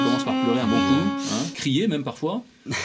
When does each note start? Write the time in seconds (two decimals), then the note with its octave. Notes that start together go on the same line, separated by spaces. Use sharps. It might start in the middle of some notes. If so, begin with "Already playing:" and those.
Already playing: C#4
0.27 C4
0.66 C#4